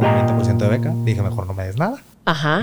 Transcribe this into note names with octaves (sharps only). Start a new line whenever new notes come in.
A#2 G4 D#5 A#5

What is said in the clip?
un 20% de beca. Dije, mejor no me des nada. Ajá.